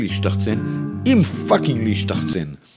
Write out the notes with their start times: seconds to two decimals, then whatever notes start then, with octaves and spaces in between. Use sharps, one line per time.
0.09 G2
0.50 D3 F3 G#3
0.92 G2
1.33 D#3 A#3 D#4 G4
1.73 G2
2.15 D#3 A#3 D#4